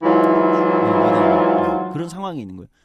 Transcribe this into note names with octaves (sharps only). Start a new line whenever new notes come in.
G#2 E3 F#3 E4 F4